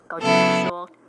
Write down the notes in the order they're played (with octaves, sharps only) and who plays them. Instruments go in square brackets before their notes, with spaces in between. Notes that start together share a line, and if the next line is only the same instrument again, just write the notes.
[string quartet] C#3 F#3 B3 E4 A4